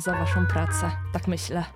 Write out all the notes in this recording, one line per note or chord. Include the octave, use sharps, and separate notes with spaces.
B4
F#2 C#5
B4
G#4
D#4